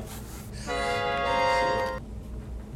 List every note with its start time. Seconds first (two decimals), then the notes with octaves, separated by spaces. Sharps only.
0.68 C#4 G#4 B4 F5
1.24 C5 A#5